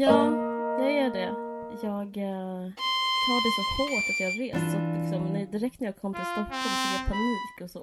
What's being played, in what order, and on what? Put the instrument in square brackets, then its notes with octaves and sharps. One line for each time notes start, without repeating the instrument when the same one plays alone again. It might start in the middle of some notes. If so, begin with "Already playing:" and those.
[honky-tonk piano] A#3 D#5
[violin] C6
D7
[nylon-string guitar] E3 D4 F4
[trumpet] F4
C4
B5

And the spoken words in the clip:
Ja, jag är det. Jag eh, tar det så hårt att jag har rest. Så att liksom, när, direkt när jag kom till Stockholm fick jag panik och så